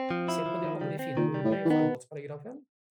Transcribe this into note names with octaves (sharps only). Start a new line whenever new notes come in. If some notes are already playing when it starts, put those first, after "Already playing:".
Already playing: C4
F3
E4
F3
D#3
G3
C4
A#2 D#3
G3
A2
G3
E3
D#3 B3